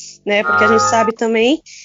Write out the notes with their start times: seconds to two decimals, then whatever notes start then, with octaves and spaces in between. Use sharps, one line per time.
0.43 G#2 G#3 A3 F#4 A#4 D#6
0.69 G#5
0.84 A5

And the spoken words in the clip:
né? Porque a gente sabe também